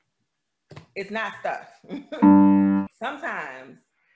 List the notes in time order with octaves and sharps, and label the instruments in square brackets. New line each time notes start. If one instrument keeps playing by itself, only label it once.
[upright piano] G2